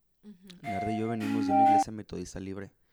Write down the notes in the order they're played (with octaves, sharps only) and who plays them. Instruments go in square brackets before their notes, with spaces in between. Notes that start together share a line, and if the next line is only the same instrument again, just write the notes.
[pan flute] F5
C#4
[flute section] D#5 G5
[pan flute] D4